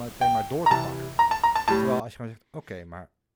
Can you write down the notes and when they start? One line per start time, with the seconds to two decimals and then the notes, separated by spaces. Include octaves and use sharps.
0.21 G5
0.66 A#5
0.70 C3 E3 G3 A5
1.19 A#5
1.31 A5
1.44 A#5
1.55 A5
1.68 A2 G3 A5